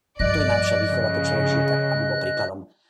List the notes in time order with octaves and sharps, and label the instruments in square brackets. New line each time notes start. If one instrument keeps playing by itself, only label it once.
[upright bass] G2 F3 [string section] D5 [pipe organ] D#5 F#6
[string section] C#3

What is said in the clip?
to je najlepšia výchova, keď človek žije tak, aby bol príkladom.